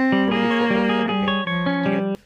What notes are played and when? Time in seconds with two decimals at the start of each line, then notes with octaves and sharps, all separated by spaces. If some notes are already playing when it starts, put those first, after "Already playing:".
Already playing: C4
0.12 G3
0.31 A#3 G#4
0.51 C#5
0.70 G3
0.89 G#4
1.09 G3 G#4
1.28 C#5
1.47 F3 C#5
1.66 C#4
1.86 G3